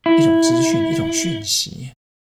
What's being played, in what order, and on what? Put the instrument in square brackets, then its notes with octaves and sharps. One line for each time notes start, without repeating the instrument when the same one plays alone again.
[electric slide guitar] E4